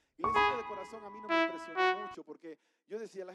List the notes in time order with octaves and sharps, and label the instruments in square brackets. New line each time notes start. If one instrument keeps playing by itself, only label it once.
[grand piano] C#6
[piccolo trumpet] G#4 [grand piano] B5
[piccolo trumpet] E4
F#4